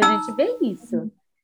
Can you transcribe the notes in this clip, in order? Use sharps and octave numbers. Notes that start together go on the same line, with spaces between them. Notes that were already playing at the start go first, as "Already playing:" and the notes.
D#4 A#5 E6